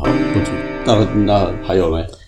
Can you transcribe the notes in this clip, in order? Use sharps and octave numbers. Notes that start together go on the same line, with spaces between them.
C3 D#3 D4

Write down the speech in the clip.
好，不止，那那还有没？